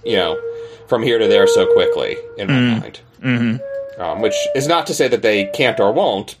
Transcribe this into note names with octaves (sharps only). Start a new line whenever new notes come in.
A#4
A#4
C#5
E5
D5
D5
E5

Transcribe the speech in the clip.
you know from here to there so quickly in my mind? Mm-hmm. Um, which is not to say that they can't or won't,